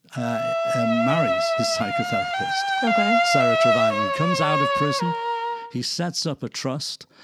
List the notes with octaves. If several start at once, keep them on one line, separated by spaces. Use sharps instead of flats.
E5
F5
G5
F5
E5
C#5
A#4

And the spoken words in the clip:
uh, uh, marries his psychotherapist, Okay. Sarah Trevelyan. He comes out of prison. He sets up a trust.